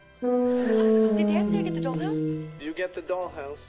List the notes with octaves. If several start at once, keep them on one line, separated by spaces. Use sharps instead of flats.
B3
A3
G#3
E3
D#3